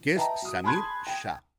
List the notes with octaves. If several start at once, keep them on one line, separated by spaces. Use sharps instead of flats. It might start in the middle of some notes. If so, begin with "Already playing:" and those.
B4 D#5 E5 G5 A5 A#5
F#3 D#6
G#5 A5 B5 C6 F#6 G#6
G5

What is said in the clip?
que es Samir Shah.